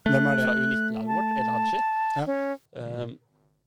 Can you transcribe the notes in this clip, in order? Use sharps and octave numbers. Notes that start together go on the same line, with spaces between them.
A3 F#6
A5
C#4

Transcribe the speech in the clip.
Hvem er det? Fra U19-laget vårt, El Haji. Ja. Eh,